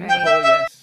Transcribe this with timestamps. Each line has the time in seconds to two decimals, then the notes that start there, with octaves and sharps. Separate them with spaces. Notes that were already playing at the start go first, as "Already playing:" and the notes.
0.09 G5
0.25 E5
0.43 E5